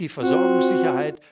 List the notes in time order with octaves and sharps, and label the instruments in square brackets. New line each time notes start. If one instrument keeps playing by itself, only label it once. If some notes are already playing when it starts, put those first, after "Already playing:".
[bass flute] C4 [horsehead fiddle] F4 [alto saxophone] F#4